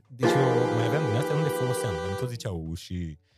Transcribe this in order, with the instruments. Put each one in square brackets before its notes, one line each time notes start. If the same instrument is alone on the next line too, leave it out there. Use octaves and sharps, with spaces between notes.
[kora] D#3 F3 [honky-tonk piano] A#3 F4 G#4 [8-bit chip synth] G4 [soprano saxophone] B4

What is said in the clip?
Deci eu mai aveam din astea, nu le foloseam, dar îmi tot ziceau și